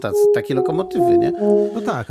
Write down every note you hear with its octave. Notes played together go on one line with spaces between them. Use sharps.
G#4
F#4
F4
G#3